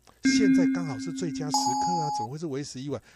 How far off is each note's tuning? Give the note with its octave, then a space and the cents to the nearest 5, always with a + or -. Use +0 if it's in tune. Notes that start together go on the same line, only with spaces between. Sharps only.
C4 +30
G#5 +15